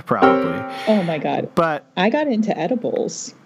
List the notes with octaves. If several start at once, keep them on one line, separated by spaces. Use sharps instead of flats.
C4 G4 A#4 C#5 G5 E6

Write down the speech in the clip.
Oh. probably. Oh my god, But I got into edibles.